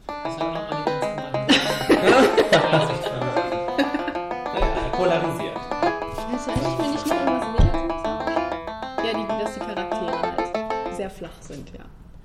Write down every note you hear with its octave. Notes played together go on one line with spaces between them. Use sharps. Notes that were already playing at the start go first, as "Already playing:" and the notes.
D4
E3
E3
G#3
D4
C4 B4
G#3
C4
G#3
C4 C5
G#3 C5
C4
G#3
F3 B4
F3
A4
G#3
D4 B4
C5
F3 B4
F3
G#3
D4
F3 C5
F3
B3
D4
F3
F3
B3
D4
B4
E3 A4
E3
B3
D4
E3
E3
B3
D4
F4
E3 G#4
E3
A3
D4
E3
E3
A3
D4
E3 F4
E3
A3
C4
E3
E3
A3
C4
E4
E3 F4
E3
A3
C4
E3 G#4
E3
A3
C4
F3
F3
A3
C4 B4
F3 A4
F3 A4
A3 A4
C4 A4
F3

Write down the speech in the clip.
Deshalb nochmal die ernst gemeinte Warnung. Vorsicht, Vorsicht. Er polarisiert. Ja. Hätte hatte ich mir nicht noch irgendwas Negatives aufgeschrieben? Ja, die, dass die Charaktere halt sehr flach sind, ja.